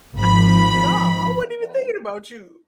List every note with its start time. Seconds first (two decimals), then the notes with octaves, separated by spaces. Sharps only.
0.17 G#1 F3 B5